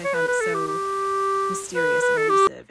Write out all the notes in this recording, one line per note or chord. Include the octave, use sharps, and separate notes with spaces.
C#5
B4
B4
A4
G4
G4
B4
B4
A4
G4